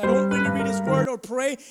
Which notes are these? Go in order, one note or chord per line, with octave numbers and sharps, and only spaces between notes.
G3 C5
B4
G2
A#4
D#3 A#4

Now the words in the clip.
I don't really read His Word or pray.